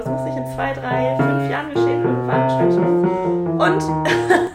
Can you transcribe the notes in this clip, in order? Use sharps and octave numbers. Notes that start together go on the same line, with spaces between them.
C3
C3
C#3
A#2
B2
C3
F3
F#3
F3
F#3
F3
E3
D#3
D#3
A#2
A#2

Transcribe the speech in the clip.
Es muss nicht in zwei, drei, fünf Jahren geschehen. Irgendwann schreibe ich ein Buch. Und